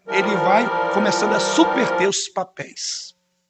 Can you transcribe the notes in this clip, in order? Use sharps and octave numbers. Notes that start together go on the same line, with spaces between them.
E3 F3 G3 A#4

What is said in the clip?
Ele vai começando a subverter os papéis.